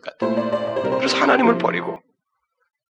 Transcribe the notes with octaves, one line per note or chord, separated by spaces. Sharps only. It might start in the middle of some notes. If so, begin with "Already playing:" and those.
A#2 A3 E4 C5
D5
D5
D5
C5
C3 G3 C4 A#4
C5
F3 C4 E4